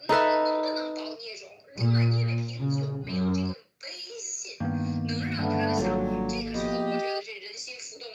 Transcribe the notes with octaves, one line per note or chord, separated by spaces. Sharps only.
D#4 A4 B4 E5
A#2
C#3
F#2
G2 D#3 A#3 B3
G2 D3 A3 B3
G#1 F#3 G3 D4 F4 A4
F3 B3 F#4 G4 D#5